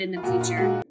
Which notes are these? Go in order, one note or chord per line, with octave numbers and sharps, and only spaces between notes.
F4
A#2 F#4
F4
G#3 F#4